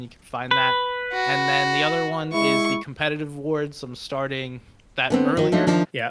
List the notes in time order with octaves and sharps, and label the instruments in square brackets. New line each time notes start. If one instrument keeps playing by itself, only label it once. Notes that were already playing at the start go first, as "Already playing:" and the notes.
[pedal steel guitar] B4
[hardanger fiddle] F#4
[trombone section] G#3 E4 [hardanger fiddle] C#6
[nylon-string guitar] D3 B3 C4
D#3 A#4
F3 A3 D4 D#4
D#3 F3 D4 D#4